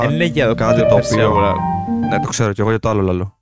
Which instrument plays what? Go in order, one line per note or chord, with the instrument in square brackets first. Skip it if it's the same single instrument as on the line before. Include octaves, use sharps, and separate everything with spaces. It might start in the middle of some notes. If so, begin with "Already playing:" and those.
Already playing: [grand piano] D5
[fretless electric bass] A#3
A#2
C2
F3
[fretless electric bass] A#2 [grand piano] D#5
[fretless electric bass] C2 [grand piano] D5
[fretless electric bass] G#3 [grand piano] D5
[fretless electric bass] D3 [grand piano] C6
[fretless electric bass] F2
[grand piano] A#5
[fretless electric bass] G3
[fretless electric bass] F3 [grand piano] G5
[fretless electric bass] G2
A#3
[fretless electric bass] D3 [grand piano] G5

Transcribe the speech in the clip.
Δεν είναι για το κάτι κάτι το το οποίο- οποίο... Ναι, το ξέρω κι εγώ για το άλλο λαλώ.